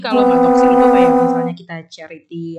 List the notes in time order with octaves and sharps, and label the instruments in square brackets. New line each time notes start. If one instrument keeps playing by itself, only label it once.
[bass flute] B3 [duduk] C4